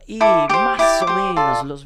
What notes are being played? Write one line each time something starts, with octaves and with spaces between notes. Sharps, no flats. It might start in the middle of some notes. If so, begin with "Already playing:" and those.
E4 A4 D6
G4 C5 D6
E4 G4 D5 D6
D6
G4 C5
F4 A4 D5